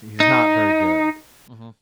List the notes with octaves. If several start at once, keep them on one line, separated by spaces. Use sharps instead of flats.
D#4